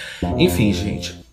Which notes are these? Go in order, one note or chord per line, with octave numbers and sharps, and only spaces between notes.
F2
B2
F2